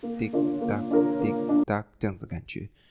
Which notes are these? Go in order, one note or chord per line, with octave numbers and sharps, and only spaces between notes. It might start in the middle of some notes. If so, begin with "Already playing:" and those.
A#3
D4 F4 A#4 C#5
A#3
D4 F4 A#4 C#5
A#3
D4